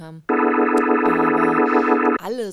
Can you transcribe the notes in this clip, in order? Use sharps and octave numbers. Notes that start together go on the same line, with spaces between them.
B3 D4 E4 G#4 A4